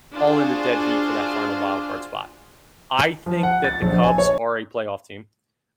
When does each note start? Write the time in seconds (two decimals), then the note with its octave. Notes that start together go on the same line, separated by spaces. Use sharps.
0.14 D4 F4 F#4 G#4 C5
3.26 F3
3.43 F#5
3.64 A6
3.82 A#1
4.03 G#5
4.18 C#5